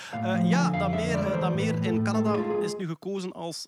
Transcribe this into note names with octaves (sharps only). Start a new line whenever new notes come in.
A2 F5
F3 F5
D3 G#5
F2 F5
D3 E5
E5
G#3 D5
D5
E3 C5
A2
B4
A2
A4
A2
G#3 A4
G#4
G#3 F4
G#3 G#4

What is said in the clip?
Eh, ja, dat meer, eh, dat meer in Canada is nu gekozen als...